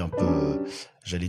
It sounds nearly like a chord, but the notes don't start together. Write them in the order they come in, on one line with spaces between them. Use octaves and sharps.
B4 D4 F#3 C#4 G4